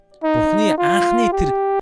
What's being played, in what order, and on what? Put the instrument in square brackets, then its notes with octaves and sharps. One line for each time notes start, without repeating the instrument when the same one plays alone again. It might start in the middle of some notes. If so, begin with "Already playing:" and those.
[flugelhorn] D#4
F4
G4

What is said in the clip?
бурхны анхны тэр